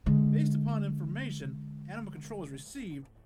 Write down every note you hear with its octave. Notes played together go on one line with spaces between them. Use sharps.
D3 G#3